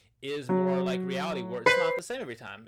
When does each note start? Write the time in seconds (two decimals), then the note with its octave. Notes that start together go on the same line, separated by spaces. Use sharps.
0.49 F#3
1.66 B4 C5 B6 C7